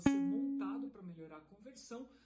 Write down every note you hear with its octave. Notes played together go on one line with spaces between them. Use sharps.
C#4